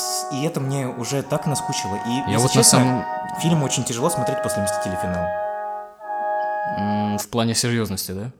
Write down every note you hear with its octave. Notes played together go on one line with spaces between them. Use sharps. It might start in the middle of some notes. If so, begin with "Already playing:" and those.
Already playing: G#3 F#4
A#3 C#4 F#4
A#3 C#4 F#4 F#5 A#5
A#3 C#4 F#4
G#3 D#4 F#4
G#3 C#4 F#4
G#3 F#4 D#5 G#5
G#3 D#4 F#4
G#3 F#4
G#3 D#4 F#4 D#5 G#5
G#3 C#4 F#4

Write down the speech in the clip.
и это мне уже так наскучило. И, Я если вот на честно, самом- фильм очень тяжело смотреть после «Мстителей. Финал». В плане серьезности, да?